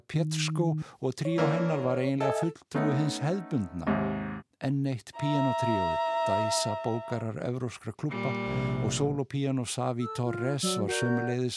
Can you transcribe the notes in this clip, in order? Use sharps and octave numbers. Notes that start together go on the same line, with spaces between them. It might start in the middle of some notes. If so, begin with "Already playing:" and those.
D#3
C#5
E3 A#3 D4
A4 D#5 E5 G#5
A3 B3 C#4 D#4
D#2 G#2 C3
E5 A#5
A#2 G3
A#1 C3
A4 E6
F4
F#3 D5 E6
F#4 A#4 D5 G6